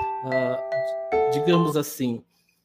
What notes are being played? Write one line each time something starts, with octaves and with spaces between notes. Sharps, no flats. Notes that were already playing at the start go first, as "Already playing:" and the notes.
Already playing: G4 A5
E5
E5
A4 F#5
C6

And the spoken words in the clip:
Uh, digamos assim,